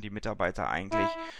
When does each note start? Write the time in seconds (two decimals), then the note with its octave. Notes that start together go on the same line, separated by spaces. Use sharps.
0.92 E4